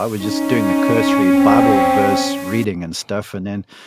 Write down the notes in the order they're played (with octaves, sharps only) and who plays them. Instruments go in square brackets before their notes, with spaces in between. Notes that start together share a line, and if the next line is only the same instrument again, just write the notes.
[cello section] C#4 [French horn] D#4
[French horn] C4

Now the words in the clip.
I was just doing the cursory Bible verse reading and stuff, and then